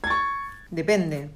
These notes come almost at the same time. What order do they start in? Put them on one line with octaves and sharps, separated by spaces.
G#6 A6 C#6